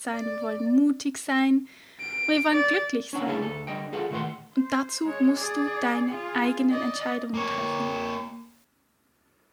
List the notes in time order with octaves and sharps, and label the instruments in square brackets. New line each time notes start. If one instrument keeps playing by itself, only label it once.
[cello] D5
[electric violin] D7
D5
[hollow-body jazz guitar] C#4 D4 F#5
C2 G3 E4 G#4 F5 A5
D2 A4
D3 G3 D#5 G5
G#3 F4 G#4 A4 F5 F#5
A#2 D#3 A3 A4 F#5 C6
[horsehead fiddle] C5
G#3 C#5
G#4 D5
F4 G#4
D5 D#5
[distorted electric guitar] A#3 C#5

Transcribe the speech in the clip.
sein, wir wollen mutig sein und wir wollen glücklich sein. Und dazu musst du deine eigenen Entscheidungen treffen.